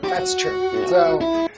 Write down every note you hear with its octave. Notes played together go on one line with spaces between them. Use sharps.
G4
F#4
E4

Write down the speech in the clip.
That's true. Yeah. So,